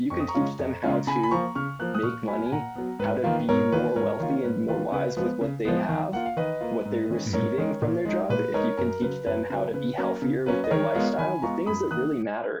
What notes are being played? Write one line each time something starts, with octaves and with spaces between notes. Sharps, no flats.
F2 C#6
D#6
A#5 C#6
C#3 G#3 C#4 F4
F2
C#3 G#3 C#4 F4
C#3 G#5 B5
B5
F3 A#3 A#5 C#6
C#3 C#6 F6
F3 A#3 F#6
D#6 F#6
A#2 C#6 F6
F#3 B3 G#5 B5
G#5
A#2 F#5 A#5
F#3 B3
G#2 B4
D#3 A#3 F4
G#2 A#4 C#5
D#3 A#3 F4 B4
G#2 A#4 C#5
D#3 A#3 F4
G#2 B4
D#3 A#3 F4 B4
C#3 B4
F3 G#3 B3 B4
C#3
F3 G#3 B3
D#3
A#3 F4 F#5
F5
D#3 B4 D#5
A#3 F4
G#2
D#3 G#3 C#4
G#2 A#4 C#5
D#3 G#3 C#4
A#2
G#3 D#4
A#2 B4
G#3 D#4 A#4 C#5
F#2 A#4
C#3 F#3 B4
F#2 B4
C#3 F#3 B4
C#3 B4
F#3 A#3 C#4 A#4
C#3
F#3 A#3 C#4 B4
D#5
D#3 A#4 C#5
G#3 B3 F4
D#3 G#5 B5
G#3 B3 F4 A#5 C#6
F#2 B5 D#6
D#3 A#3 D#6 F#6